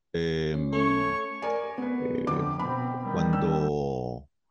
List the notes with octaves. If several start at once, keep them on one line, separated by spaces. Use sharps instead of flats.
C#4
A3 C#4 A4 C#5
A#4 D5 G#5
B3 B4
F2 D3 D6
B2 C4 B5
D#3 G3
D4 E6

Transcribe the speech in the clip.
eh, eh, cuando,